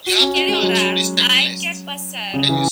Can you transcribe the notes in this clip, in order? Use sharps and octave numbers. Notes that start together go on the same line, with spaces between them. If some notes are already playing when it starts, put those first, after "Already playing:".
F#4
C#4
F#4
G#3
F#3
C#3
E3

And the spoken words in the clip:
Si have to quiere go through orar, hay que pasar